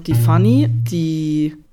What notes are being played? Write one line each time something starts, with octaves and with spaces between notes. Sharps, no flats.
A#2